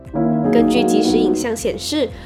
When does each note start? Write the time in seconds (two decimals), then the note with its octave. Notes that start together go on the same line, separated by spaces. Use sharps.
0.14 D#3 A#3 C#4 E4
0.44 F#3 A#3 D#4 G#4
0.73 F#3 A#3 D#4 G#4
1.04 F#3 B3 D#4 F#4